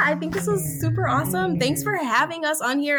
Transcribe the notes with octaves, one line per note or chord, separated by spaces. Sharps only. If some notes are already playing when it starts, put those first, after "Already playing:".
Already playing: F3
F3
D#3
C#3
A#2
A#2
C3
C#3
F#3
F3
D#3
C#3